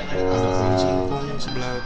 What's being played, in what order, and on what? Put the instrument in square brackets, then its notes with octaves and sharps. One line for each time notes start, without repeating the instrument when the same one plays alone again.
[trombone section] F#2